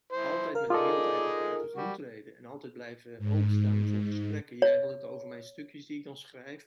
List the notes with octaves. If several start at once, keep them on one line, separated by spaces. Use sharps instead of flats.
E4 C5
A#4 F5
D#4 F4 G#4 A4 D5 D#5
G3 F#4
G#2
C#5